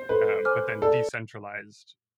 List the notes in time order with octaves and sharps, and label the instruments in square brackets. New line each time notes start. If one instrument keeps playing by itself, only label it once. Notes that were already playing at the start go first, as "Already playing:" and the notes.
Already playing: [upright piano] C5
[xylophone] A4 [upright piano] B4
[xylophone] C5 G#5 D6 F6
[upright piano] A4 [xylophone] D5